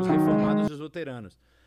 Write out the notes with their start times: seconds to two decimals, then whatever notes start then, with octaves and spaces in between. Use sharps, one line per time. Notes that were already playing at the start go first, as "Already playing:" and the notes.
Already playing: F#3
0.09 D#3
0.27 G#3
0.44 G#3